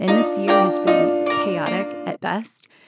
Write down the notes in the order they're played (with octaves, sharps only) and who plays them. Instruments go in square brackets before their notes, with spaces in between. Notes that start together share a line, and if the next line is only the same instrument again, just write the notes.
[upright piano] D4 F4 [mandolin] D#4
[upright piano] D4 F4 [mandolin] A#4 D5 G5
[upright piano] D4 F4 [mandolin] D#4
[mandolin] A#4 D5
A#3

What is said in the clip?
And this year has been chaotic at best.